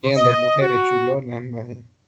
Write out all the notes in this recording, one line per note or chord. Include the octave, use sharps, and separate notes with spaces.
D#5
F#4